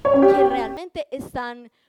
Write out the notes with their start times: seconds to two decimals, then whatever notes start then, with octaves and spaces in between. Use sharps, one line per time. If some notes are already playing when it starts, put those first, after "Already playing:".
0.05 C#5
0.14 C#4
0.22 G4